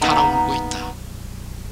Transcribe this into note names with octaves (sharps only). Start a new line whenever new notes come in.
A#3 B3 D#4 F#5 A#5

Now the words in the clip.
달아오르고 있다.